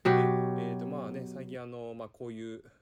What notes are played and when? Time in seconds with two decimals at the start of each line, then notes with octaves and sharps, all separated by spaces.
0.05 B2 F#3 G4